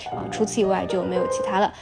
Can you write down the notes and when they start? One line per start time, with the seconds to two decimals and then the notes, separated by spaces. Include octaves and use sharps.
0.06 F#5
0.12 A#1 A#2 G3 F5
0.64 D#5
0.77 D5
0.90 A#4
1.03 B4
1.16 C5